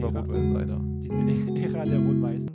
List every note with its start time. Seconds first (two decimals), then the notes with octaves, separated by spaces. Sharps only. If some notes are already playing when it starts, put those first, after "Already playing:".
Already playing: E2 C#3 G#3 F#4
0.34 E2 C#3 G#3 F#4
1.10 F#2 C#3 G#3 B3 G#4
1.47 F#4
1.85 F#2 C#3 G#3 B3 E4